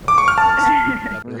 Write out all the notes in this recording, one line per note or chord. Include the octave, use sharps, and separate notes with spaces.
D6
C#6
F6
A5